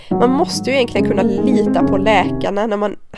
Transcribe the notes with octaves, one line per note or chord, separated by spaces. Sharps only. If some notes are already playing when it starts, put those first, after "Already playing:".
G#2 D#3 F#3
G#2 D#3
F#2 C#3 G#3
A#3
G#2 D#3 G#3
G#3
C4
F#2 C#3 C#4
C3 D#3